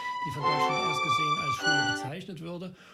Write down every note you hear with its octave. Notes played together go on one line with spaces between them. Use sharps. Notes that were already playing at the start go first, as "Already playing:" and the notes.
Already playing: B5
C4 F#4 A4 C6
D6
D4 G4 F#6